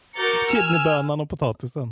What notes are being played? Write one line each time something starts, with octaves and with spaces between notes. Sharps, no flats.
F#4 A#4 D6 G6 A6 C#7
G#5 E6 F6